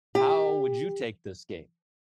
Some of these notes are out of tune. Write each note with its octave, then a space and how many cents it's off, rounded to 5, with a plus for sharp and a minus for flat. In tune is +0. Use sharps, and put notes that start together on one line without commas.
G4 +25